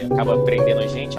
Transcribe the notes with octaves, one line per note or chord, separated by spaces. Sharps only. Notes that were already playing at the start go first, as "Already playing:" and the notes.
Already playing: B2
C#3 G4
B4
C#3
B4
C#3 C#5